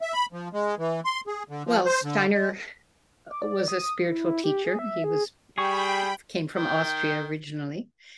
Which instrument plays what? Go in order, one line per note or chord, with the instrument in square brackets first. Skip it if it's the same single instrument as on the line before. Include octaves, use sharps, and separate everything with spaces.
[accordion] E5
B5
F3
G#3
E3
C6
G#4
D3
F3
C5
D3
G#3
[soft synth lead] D6
D5
D#6
E4
G4
G#4
E5
G#4
[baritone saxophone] G3 [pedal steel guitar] G#4 C#6 [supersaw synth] G5 B5
[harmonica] D#3 G5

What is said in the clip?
Well, Steiner was a spiritual teacher. He was came from Austria originally,